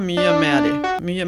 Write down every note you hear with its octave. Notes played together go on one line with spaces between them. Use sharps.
D4
F#4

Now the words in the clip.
mye med de. Mye